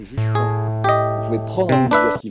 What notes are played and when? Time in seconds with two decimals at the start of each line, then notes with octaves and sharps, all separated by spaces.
0.18 A2
0.35 G#4
0.84 G4 D#5
1.69 C3 C4
1.91 D4 B4 E5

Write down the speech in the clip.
juge pas. Vous pouvez prendre un univers qui